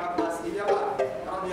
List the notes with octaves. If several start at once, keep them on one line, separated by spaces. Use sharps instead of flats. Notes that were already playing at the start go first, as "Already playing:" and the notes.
D#4 E4 A4
G4 G#4 A#4 C#5 D#5 G5
G4 C5 D#5 E5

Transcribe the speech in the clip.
عباس إيما رضي